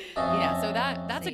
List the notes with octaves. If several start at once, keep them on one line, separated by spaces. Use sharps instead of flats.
F2 C#4 D#5 E5 A5